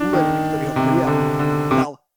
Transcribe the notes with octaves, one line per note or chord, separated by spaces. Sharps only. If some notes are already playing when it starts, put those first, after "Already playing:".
Already playing: D4
D#3
C3
D3
D3
C3